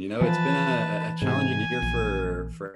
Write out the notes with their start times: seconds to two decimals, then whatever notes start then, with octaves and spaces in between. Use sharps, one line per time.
0.21 E3 F3 B4 A5
1.22 G#2 C3 G#5
1.82 A#1